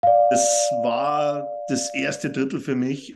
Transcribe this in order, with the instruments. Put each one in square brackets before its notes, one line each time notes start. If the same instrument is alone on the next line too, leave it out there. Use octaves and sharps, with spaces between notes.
[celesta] D5 F5